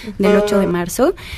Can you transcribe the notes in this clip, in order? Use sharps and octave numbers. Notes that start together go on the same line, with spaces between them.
G#3
G3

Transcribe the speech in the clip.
del 8 de marzo.